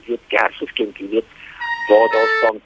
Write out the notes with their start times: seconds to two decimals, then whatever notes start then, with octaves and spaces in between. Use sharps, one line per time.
1.61 A#5
2.11 A4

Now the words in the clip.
weet kersgeskenk jy weet waar daar staan